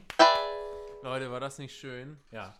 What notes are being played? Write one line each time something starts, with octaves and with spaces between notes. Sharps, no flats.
G#4 B4 D5 E5 G5